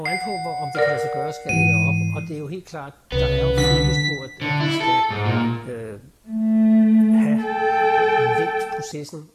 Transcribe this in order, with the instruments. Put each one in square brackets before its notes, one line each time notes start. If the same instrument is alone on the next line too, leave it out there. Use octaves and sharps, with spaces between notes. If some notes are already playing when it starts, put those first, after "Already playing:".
[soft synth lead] F#5 [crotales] C7
[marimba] A#4 D5 F6 [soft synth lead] F#5
[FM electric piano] G#2 E3 [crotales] D#7
[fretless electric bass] C2 C#3 [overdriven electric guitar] B3
[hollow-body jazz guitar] D3 [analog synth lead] B6
[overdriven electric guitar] D3
E4
A4
G#2
A#2
[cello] A3
A4 G5